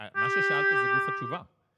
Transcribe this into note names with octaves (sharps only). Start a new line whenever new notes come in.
G4